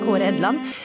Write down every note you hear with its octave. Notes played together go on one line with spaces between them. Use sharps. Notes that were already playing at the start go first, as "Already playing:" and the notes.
Already playing: G3 A3 C4